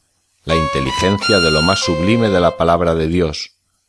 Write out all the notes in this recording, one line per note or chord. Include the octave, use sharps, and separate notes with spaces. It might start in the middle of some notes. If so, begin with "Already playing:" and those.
C#5
B5
F6
C5